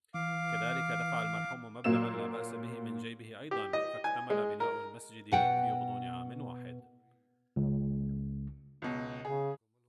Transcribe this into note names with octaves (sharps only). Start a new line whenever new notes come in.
E3 F5 D6
A#2 F#3 A#3 E6 E7
G4
D#5
G#5
G#3
A#4
B2 F#5 G5
C#2
C#2 B2
C#3 G#4